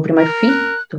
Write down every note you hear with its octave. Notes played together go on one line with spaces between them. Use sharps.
A#4
F#6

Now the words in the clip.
primeiro filho, do